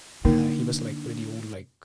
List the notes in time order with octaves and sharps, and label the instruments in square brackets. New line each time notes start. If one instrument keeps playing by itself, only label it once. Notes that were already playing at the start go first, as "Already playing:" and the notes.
[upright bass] D3 [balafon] A#3 D#4 A#4